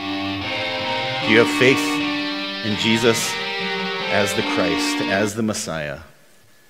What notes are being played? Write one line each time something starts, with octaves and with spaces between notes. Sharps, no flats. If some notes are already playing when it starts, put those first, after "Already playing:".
Already playing: G2 D4 F#4
A2 C4 D#4
A#2
C3
D#3 D4 F#4
G3
D3
D#3
D#3
F#3 G4 A#4
G3
F#3
F#3
G3 A4 C5
A#3 D4 F#4